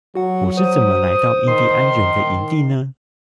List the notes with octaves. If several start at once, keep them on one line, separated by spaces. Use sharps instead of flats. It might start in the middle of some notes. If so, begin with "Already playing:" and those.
F#3 F#4 F#5
C5 D#6
D#3 C6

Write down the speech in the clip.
我是怎么来到印第安人的营地呢？